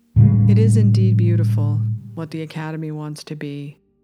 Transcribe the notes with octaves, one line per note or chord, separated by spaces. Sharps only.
A2 C#3 G3 G#3